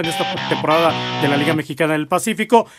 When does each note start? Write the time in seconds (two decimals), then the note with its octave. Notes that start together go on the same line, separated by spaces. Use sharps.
0.04 F#3 G5
0.37 C2
0.71 A4 D#5
0.89 B2 F#3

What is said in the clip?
En esta por- temporada de la Liga Mexicana del Pacífico.